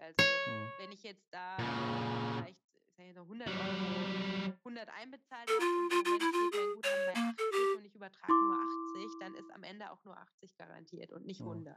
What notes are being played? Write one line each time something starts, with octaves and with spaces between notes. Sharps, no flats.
C#5
A#2 C#3
F#3 G3
A4
F4
F4
F4
E4
F4
G#4
C#5
A#3
A4
G4
E4 C6 D6